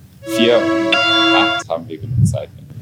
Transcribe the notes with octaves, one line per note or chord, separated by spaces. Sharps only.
E4 C#5
F5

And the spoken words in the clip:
vier und acht haben wir genug Zeit.